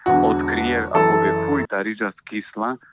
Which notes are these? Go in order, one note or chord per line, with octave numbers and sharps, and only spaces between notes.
E1 E2 D3 F#4
F#1 F#2 E3 A4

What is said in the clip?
odkrie a povie, fuj, tá rýža skysla.